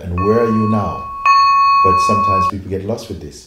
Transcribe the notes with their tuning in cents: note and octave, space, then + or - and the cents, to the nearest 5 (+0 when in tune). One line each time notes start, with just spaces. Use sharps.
C#6 +0
C#6 +0